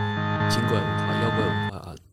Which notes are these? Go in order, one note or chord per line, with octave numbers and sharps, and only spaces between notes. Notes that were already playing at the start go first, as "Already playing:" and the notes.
Already playing: G#2 A5
D#3
G#2 A5
D#3
G#2
D#3
G#2